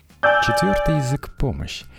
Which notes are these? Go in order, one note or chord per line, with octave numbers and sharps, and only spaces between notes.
D5 G#5 E6 G6